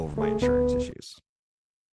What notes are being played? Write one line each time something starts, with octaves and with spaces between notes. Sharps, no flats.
A3 G#4
D2 B3 B4